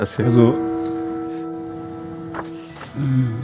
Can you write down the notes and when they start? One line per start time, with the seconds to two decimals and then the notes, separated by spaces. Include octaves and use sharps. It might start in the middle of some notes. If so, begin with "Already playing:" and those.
0.19 E4 A#4 F#5